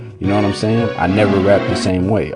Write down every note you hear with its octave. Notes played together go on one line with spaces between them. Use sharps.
F#4 D5 A#5 C#6
C#5
G#3 B3 C#4 G4 E5 F5
A#3 C4 C#4 E4 F#4 C5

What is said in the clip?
You know what I'm saying? I never rap the same way.